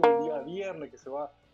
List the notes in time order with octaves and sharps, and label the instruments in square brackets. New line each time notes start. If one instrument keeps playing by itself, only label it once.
[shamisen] A#3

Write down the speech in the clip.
un día viernes que se va